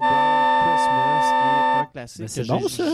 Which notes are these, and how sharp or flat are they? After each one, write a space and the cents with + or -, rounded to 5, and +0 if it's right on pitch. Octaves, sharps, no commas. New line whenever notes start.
C4 -40 D5 -10 A5 +30